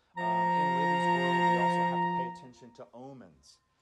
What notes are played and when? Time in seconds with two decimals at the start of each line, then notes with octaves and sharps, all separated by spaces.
0.16 F3 A#5